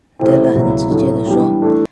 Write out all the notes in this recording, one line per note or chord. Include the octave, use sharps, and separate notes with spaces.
C3 E3 A3 C4 E4
C#2 B2 F#3 B3 E4
A2 F#3 A3
E3 G3 B3 D4 G4
E3 A3 D4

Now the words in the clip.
德拉很直接的说